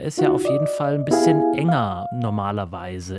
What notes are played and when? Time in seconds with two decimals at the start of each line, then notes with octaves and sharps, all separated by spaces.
0.18 D#4 F4 F#4
0.45 D5 D#5
1.10 B3 E4 G4 G#4 F5 G#5
1.68 F5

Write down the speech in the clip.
ist ja auf jeden Fall ein bisschen enger normalerweise.